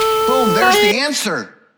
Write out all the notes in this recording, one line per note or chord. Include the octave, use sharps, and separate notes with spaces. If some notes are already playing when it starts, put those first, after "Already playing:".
Already playing: A4
F#4
G#4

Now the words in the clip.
boom, there's the answer,